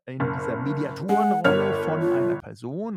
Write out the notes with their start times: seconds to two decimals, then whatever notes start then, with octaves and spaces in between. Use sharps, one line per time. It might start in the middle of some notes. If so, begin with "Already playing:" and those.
0.20 F#1
1.09 G#3 F#5
1.44 G1 A#4 C#5 F6
2.00 F4